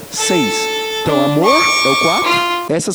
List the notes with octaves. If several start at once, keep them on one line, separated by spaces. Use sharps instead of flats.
A4
D4
C#6 D6
F4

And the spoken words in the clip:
6. Então, amor é o 4, essas